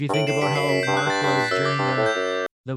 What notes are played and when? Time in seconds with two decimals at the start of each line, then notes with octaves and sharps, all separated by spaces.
0.09 G2
0.14 A2 D7 F#7
0.27 A2 C7 E7
0.41 G2 B6 D7
0.55 F#2 C7
0.69 F#2 B6
0.83 G2 G6
0.97 F#6
1.06 G2 A6
1.23 G2 B6
1.38 B6
1.51 F#2 E6
1.66 D6
1.79 G2
1.97 A2
2.06 G6
2.15 F#2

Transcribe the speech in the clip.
you think about how mark was during the the